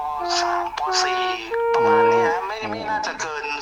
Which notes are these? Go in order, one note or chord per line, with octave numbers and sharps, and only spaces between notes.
F4
F#4
A#4